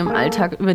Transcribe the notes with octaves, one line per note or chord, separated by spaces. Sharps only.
A#3 G#4 A4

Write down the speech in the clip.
im Alltag, über